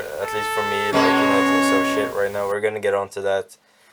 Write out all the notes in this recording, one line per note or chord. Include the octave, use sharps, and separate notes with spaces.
A4
B2 G#3 A#3 C#4 C#5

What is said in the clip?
At least for me, like United are so shit right now. We're gonna get onto that,